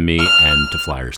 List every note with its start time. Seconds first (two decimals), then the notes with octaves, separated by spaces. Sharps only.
0.18 F6
0.49 F6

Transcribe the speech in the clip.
me and to Flyers